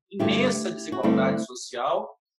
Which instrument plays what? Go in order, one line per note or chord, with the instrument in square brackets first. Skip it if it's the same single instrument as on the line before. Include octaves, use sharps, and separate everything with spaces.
[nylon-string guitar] G2 D3 A3 E4 G4
F#4
G2 D3 A3 C4 E4